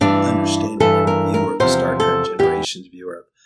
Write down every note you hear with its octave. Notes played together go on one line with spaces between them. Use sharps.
G2 E3 D4
G2 E3 A4
A#4
A#4
E2 C3 F3 C5
A4
E2 E3 G4